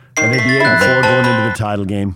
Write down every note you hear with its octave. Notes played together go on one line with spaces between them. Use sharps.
D#3 C7
B6
A3
A6
E4 F#6
C4 B5
C4 A5
C4 B5